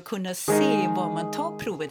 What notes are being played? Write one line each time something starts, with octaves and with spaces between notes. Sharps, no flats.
D#3 G#3 D#4 G#4